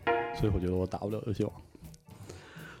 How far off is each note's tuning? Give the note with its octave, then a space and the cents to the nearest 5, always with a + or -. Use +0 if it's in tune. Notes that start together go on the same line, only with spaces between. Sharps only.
F4 -10 A#4 +15 G#5 +0